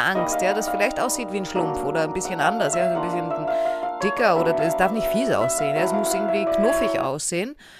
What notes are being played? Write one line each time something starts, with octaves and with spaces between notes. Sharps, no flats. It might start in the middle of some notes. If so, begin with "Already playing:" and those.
G3 A#3 D#4 D#5
F5
F#5
F5
F#3 A#3 D4
F#5
F5
E5
E5
F5
A#3 D4 F4 F#5
F5
E5
F5
F5
F5
C#5
D5
F#3 B3 D4 E5
F5
E5
F#5
E5
F5
F#3 A3 C#4 E4 F#5
F5
F#5
F5
E5
D5
C#5
C#5